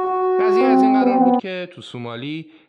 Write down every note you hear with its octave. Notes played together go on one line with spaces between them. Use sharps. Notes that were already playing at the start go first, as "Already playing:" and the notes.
Already playing: F#4
C4
B3
C4
B3